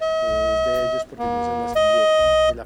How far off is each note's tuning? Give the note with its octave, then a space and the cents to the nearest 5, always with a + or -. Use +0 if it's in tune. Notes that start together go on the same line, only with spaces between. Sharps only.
D#5 +45
A#3 +40
D#5 +10